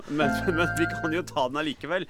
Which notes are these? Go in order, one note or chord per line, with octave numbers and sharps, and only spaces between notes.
A1 A3 C4 F5 A5 F6 G6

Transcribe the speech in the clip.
Men, men, vi kan jo ta den allikevel.